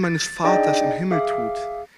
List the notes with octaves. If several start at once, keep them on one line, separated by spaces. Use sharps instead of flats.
A6
D4 D#4 G#4 D5 D#5 G5
G#4 E5 F5 D6